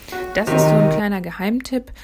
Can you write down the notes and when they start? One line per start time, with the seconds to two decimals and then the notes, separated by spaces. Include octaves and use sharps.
0.12 F#4
0.47 C3 D#3 D#4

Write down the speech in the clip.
Das ist so ein kleiner Geheimtipp.